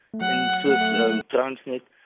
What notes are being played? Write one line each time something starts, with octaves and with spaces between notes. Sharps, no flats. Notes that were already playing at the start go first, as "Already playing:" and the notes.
A3
F#3 F#5
A3 F#5
A3
A#3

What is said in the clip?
en soos um, Transnet